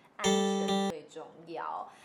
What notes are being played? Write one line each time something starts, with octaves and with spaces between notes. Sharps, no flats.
G3 A4
G3